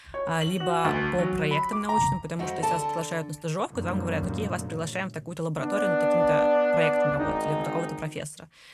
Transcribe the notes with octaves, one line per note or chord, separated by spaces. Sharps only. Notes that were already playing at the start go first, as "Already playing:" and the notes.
C#5
F#7
F#4
D2
F#3
B5
D6
A#5
F2 D#4 F#4
D3 A4 A5
F1 A#1 F#2 A#2
B3 D4
G#1 D#4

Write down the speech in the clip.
а, либо по проектам научным, потому что если вас приглашают на стажировку, то вам говорят, окей, вас приглашаем в такую-то лабораторию на таким-то проектом работать, или у такого-то профессора.